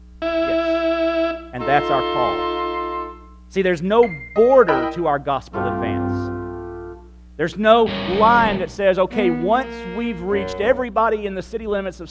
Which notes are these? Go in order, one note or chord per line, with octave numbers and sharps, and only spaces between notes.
E4
D#4 F4 A4 C6
C7
D#5
E4 A#4 D#5 G5 B5 E6
G2 C3 A3 C4 F4 G4
A#2 G3 A#4 C#5
B3
A#3
F#2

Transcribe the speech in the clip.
Yes. And that's our call. See, there's no border to our gospel advance. There's no line that says, okay, once we've reached everybody in the city limits of